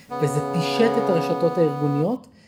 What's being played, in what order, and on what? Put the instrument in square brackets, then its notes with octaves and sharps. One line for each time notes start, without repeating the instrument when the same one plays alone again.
[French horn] C#3 [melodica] B3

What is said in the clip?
וזה פישט את הרשתות הארגוניות,